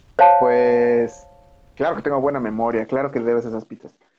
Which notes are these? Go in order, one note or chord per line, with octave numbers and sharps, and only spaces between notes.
C5 C#5 F5 A5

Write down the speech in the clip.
pues, claro que tengo buena memoria, claro que debes esas pizzas.